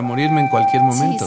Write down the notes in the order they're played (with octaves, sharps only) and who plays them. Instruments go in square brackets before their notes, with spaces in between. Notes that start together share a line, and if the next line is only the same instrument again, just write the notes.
[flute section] G5